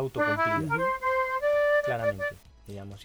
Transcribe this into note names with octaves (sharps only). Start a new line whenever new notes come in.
D4
E4
A#4
C5
C5
D5
D5
D5
D5